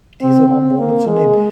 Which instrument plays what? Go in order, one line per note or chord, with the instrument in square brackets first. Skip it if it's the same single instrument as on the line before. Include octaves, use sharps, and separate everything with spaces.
[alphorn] C4
C4
A#3
G#3